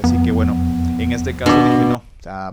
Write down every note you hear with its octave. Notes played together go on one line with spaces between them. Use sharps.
E1 F2 B3
B2 D4 D6